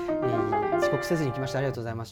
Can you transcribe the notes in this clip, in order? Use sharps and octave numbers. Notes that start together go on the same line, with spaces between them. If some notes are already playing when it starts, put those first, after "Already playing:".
Already playing: F4
D#4
G4
F4
G4
G#4
G4
F4
D5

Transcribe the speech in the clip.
えー。遅刻せずに来ました。ありがとうございます。